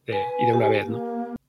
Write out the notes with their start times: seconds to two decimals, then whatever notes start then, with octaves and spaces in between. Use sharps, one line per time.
0.13 B4 G#5
0.53 G4
0.83 A#3